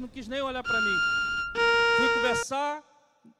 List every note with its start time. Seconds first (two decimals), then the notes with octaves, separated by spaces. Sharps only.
0.66 F6
1.57 A#4